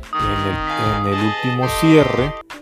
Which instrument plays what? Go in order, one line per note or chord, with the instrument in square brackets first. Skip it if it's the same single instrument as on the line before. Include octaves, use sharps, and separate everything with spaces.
[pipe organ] D#3 [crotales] D#6
[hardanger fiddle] F5 G#5 [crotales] B6
[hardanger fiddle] G#4 [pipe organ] D#5 A5
[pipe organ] G4 G5 C6 [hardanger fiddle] A4 D#5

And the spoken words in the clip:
En el, en el último cierre,